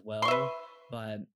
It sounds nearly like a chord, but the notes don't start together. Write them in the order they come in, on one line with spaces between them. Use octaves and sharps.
C6 C#6 E5 B4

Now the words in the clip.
well. But